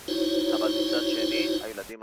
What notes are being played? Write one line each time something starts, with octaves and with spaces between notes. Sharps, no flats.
D#4 E4 F#4 C5 C#5